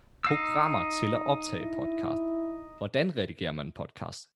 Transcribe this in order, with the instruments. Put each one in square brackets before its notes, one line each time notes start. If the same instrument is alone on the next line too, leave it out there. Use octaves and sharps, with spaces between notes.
[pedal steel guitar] D#4 F5 E6
[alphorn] E4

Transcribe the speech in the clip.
Programmer til at optage podcast. Hvordan redigerer man en podcast?